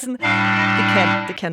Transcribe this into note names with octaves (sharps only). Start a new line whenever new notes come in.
A2 G3 D4 F5
D#5
D5